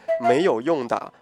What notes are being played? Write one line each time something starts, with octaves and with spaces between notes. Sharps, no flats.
E5
F5